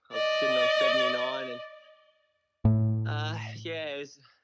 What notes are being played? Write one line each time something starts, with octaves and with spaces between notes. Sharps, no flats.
D5 D#5
A2